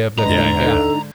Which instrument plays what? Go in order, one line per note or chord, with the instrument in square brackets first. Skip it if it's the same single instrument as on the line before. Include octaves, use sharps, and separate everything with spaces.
[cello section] G#2 D3 [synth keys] B4 D#5 [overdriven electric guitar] A#5
[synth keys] D4 D#4 [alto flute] A4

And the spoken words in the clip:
heb. Dat ik denk, ja, ja